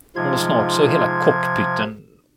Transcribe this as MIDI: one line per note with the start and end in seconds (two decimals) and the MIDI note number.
0.16 1.83 48
0.16 1.83 53
0.16 1.34 56
0.16 1.34 63
0.16 1.34 65
0.16 1.83 92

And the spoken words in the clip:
och snart så är hela cockpiten